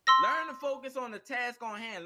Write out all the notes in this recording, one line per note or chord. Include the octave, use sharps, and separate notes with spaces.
C6 E6 A#6